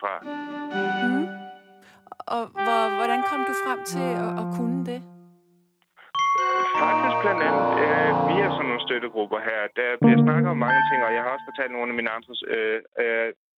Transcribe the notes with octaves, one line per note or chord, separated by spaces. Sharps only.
D4
G3 F#5
G4
G4
F3
C#6 C7
F#4 C5 F#6 C7
A#2 D#4 A#5 D7
F2 A#2 D3 F#6
D3 A#3
A5 G6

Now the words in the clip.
fra. Mm. Og hvor, hvordan kom du frem til at, at kunne det? Faktisk blandt andet øh, via sådan nogle støttegrupper her. Der bliver snakket om mange ting, og jeg har også fortalt nogle af mine andre, øh, øh,